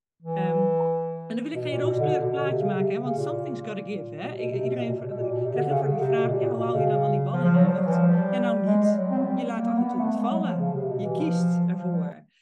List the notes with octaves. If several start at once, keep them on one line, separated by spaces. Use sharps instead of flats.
E3
B2
A#2
B2
D3
B2
B2
C3
C#3
C3
C#3
A#2
B2
C3
B2
C3
B2
A#2
C3
B2
B2
A#2
B2
C3
D3
C#3
D3
C3
B2
A#2
A#2
B2
C#3
F3
F3
F#3
G3
F#3
E3
F3
G3
G#3
G3
F#3
C4
F#3
G3
G3
A#3
A#3
B3
B3
A3
G#3
F#3
F3
C#3
C3
B2
E3
F3
F3
G3